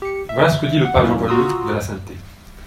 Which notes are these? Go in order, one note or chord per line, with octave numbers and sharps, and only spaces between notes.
G4 C#7
E5
F#5
F#3 A3 A#3 C#4 E4
F4 F#4 A#5 C6 D#6 E6